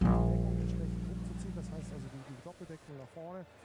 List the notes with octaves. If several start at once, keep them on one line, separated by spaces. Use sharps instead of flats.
A#1 G3